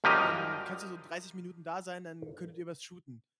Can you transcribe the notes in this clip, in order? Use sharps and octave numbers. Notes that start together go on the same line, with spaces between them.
F#2 F3 G3 G4 D#5 A#5